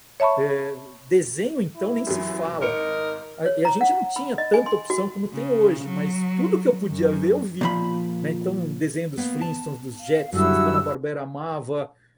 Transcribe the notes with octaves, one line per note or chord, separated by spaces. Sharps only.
C#5 E5 A5 B5 C#6
E4
F#2 E3 F#3
G#1 A#4 D#5 C#7 D7
C#5
A#5
F#5
B5
D#5
G#5
C6
F#4
C#3
F#3
F#2
A#2 F3 B5
A#3 B3
A5
F5
F#2 D3 G3 E4 F#4 E6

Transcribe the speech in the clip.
é, desenho, então, nem se fala. E a gente não tinha tanta opção como tem hoje, mas tudo que eu podia ver, eu vi. Né? Então, desenho dos Flintstones, dos Jetsons, Hanna-Barbera amava,